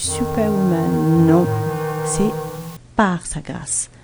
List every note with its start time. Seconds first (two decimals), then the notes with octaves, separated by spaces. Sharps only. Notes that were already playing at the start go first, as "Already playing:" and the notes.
0.04 F2 D#3
0.37 F#2
1.15 F#2
1.44 A2
1.66 E3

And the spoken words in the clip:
superwoman. Non. C'est par sa grâce.